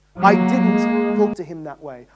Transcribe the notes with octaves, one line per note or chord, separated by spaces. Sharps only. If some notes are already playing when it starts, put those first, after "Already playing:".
F#3 A#3
G#3